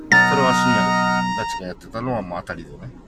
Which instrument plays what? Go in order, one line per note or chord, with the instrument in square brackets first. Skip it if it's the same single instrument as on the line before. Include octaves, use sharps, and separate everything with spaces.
[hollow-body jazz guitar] B1 [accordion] D#5 F#5 F6 [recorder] A#5 [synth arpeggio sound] A6